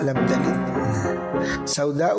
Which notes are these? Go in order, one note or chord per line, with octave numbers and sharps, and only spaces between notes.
C#2 C3 F#3 A#3
C#2 C3 F#3
F2 C#3 F3
F#3 C4 F4 G#4 D#5
C#3 F3 G#3 C#4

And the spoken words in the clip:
lam talid. Nah, Sauda